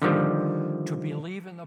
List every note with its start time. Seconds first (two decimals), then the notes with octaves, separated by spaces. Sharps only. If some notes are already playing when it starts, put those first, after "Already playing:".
0.02 D3 D#3 F3 G3